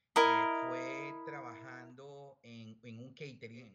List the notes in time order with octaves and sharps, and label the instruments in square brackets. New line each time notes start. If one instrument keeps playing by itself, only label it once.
[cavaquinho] E4 A#4 D#5